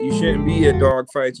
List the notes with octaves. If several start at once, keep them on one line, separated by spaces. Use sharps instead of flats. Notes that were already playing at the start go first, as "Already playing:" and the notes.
Already playing: A4
A#2 F3 G#3
G1 G4
F#2 D3 F3
F2 F#4
F4